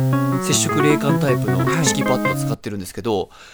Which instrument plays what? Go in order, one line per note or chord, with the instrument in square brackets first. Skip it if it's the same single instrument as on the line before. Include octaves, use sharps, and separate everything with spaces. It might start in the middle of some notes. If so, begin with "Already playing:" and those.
Already playing: [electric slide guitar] C3
C#4
F#3
A2
A2 G#4
F#4
A3 E4
E3 E4
C3 F#4
C3 F#4
E4
C4 F#4
G#3 A4
C#5
D#4 C5
C#3 C5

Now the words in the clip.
接触冷感タイプのはい敷きパッド使ってるんですけど、